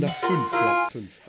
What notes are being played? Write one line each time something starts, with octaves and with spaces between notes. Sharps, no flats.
F5 F#5
F4 A#4 F#5
F#3 E4 F4 A#4
G#5